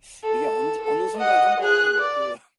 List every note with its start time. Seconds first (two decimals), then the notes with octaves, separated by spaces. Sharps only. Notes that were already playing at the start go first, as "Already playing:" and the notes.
0.23 A4
0.81 A4
1.17 D#5 F#5
1.60 G#4 F#6
1.98 D5